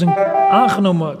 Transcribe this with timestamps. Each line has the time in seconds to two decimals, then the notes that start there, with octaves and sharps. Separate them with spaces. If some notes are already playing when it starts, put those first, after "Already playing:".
0.07 G4
0.16 G3
0.25 E4
0.34 G4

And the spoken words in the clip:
een aangenomen